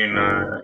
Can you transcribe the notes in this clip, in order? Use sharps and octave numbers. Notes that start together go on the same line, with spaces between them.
F#1